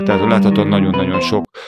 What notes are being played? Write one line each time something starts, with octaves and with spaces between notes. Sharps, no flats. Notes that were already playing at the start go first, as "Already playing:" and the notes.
Already playing: G3
G2 A#4
G3
D#3
G2
C3 B4
E2 C5